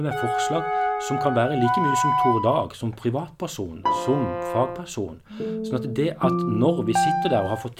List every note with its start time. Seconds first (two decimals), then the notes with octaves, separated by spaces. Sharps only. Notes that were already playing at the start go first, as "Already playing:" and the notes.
0.11 G#4 F#5
1.65 B5
3.85 F3 B5
5.40 A3
6.21 F3 D6
6.95 G5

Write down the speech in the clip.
med forslag som kan være like mye som Tore Dag, som privatperson, som fagperson. Mm. Sånn at det at når vi sitter der og har fått